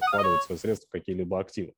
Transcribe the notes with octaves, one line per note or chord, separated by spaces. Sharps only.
F#5
D#6
F5
D#5
C#5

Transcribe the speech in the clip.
вкладывает свои средства в какие-либо активы.